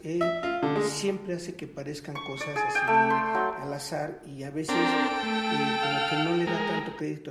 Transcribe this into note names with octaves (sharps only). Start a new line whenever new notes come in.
E5
F4
D3
G#3
C#6
D5
G#4
G5
A3
C6
F#3
C4 D4 A4 A#4 G5
A3
F5
G#3 A#4